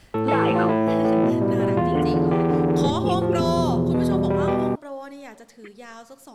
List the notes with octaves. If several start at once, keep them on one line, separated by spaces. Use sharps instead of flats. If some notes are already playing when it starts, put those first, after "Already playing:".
A2 A4
A4
E3
G4
A2
F4
A2 E4
E3
A2
B2
G3
G3
E2 F4
D3
E2
E2 G4
D3
E2
A2
F3
F3
E2
B2
E2
B2
G3
G3
B2 G4